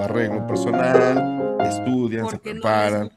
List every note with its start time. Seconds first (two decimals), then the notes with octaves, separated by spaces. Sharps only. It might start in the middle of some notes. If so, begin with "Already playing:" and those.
Already playing: F5
0.08 C4 D#4
0.30 A#2
0.52 F#3 C#4 F4
0.73 F3 F5
0.94 C4 F#4 G#4
1.16 C#3 F5
1.37 G#3 C4
1.60 G#2 F5